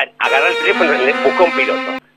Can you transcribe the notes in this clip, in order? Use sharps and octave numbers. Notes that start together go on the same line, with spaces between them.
A#4
B3
C4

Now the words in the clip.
agarrá el teléfono, busca un piloto.